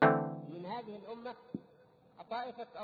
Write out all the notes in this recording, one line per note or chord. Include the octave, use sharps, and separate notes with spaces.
D3 E3 A3 C4